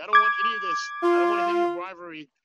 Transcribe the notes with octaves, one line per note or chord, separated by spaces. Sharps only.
D6 G#6
F4